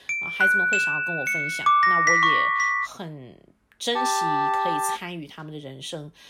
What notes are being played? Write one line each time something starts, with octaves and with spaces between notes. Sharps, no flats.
D7
F#6
E7
C#7
D6
A#6
B6
C#6
B6
G4 A5